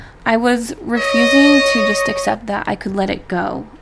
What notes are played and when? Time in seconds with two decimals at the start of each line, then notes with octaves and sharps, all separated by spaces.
0.97 C#5 D#5